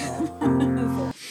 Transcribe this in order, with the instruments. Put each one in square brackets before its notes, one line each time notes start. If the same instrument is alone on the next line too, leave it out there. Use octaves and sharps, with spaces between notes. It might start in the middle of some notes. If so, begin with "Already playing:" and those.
Already playing: [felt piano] F2 F3 A#3 F5
F2 C3 A#3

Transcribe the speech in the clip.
Ja. så.